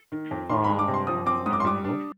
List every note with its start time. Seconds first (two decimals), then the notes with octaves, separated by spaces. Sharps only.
0.12 D#3
0.31 F2
0.50 D#3 C6
0.64 B5
0.69 G#3
0.79 D6
0.88 C3
0.94 C6
1.07 F3 D#6
1.26 C4 D6
1.46 G#2 D#6
1.53 D6
1.60 C6
1.65 G3 D6
1.84 D4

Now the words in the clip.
ああなるほど